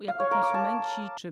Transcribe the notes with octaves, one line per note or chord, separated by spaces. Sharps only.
F5
C#5
A#4
D6
A5